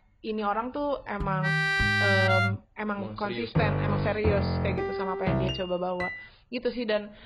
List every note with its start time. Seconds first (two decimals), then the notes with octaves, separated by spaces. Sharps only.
1.20 D#3
1.44 G4
1.80 G#2
2.29 F5
3.55 G1
4.24 F1
4.78 G4
5.27 C2
5.49 F7
6.00 B6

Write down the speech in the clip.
ini orang tuh emang em, emang serius konsisten, lah, emang serius kayak gitu sama apa yang dia coba bawa. Gitu sih dan